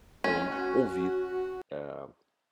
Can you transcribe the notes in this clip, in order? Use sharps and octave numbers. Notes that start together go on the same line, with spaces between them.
C#4
F#4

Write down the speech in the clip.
em ouvir é,